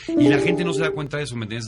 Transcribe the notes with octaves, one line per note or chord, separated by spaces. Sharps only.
E4
D4
G#4
G4